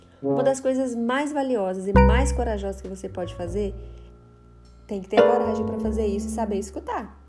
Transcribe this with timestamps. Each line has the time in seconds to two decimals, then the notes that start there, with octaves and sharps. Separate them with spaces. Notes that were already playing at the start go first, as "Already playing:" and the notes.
0.24 C#3
1.95 C2 B4 A#5 D7
5.17 A3 G#4 A#4 B4 D5 F5